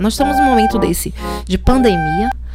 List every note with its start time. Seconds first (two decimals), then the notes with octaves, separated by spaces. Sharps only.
0.19 C3 G3 G5
0.69 A#2 G3
1.19 C#3 F3 G#3
1.68 C#3 G3 G5